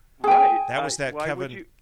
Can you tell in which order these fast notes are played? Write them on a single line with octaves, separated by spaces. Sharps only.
G#4 G5 G#5